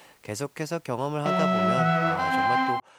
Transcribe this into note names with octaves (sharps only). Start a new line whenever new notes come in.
F#3 E5
E3 F#5
C4 G5 C6